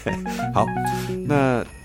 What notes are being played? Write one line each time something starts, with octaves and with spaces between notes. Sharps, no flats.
F#3 A#5
A#3 G#5
F5
B2 F#5
F#3 A#5
G#5
B2 F#5
G#5
F#3
F#3
B2